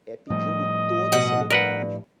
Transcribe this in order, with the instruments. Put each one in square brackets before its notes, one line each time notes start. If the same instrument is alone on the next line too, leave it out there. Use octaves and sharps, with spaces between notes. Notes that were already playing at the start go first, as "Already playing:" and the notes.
[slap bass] A2 F3 G3 [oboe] D#5
[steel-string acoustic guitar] B2 F#5
[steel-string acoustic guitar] G2 [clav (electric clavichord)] A#4 B4 F#5